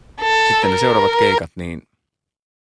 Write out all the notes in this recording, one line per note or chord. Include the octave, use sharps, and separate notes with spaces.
A4
A#4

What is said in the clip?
sitten ne seuraavat keikat, niin